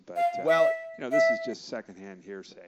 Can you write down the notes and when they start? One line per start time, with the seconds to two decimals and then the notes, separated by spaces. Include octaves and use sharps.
0.16 F5
0.48 E5
1.11 E5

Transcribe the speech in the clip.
But uh, Well- you know this is just secondhand hearsay.